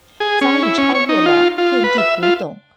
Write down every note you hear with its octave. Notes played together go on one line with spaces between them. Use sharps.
G#4
C#4
E4
C#4
C#5
D#4
F4
F4
B4
E5
F4